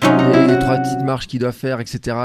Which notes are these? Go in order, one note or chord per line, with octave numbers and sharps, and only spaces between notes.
C3 F#3 C#4 D#4
D#4
E4
F#4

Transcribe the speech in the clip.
les trois petites marches qu'il doit faire, etc.